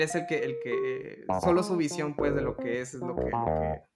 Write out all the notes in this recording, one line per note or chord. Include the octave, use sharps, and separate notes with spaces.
F5
A#4
G4
F#2
E2
G#3
F3
G1
C4
A5
F3
B1
A#2
D#2